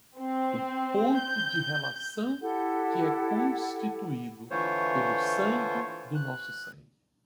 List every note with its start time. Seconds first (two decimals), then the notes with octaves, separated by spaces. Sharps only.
0.18 C4
1.17 G6
2.41 E4 G4 A4 F#5
4.51 D3 E3 A3 F4 C5 C#5
6.15 F#6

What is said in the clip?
o ponto de relação que é constituído pelo sangue do nosso sangue.